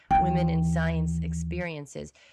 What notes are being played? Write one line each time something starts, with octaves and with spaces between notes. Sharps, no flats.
D#2 E3 G5